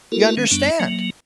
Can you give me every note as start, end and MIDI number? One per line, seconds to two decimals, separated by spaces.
0.12 0.35 58
0.12 0.35 64
0.12 0.35 66
0.12 0.35 69
0.12 0.35 70
0.37 0.47 51
0.37 0.47 56
0.37 0.47 61
0.51 0.70 42
0.51 0.70 55
0.51 0.70 59
0.51 0.70 62
0.80 1.10 54
0.80 1.10 58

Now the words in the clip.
You understand?